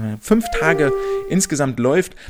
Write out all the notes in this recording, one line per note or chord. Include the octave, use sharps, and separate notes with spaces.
F5
A#4
G4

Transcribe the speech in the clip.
fünf Tage insgesamt läuft.